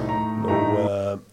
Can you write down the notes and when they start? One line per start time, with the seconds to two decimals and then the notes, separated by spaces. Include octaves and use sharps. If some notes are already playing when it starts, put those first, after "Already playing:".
Already playing: A2 A3 D#4
0.09 A#5
0.48 A2 A3 D#4 A#5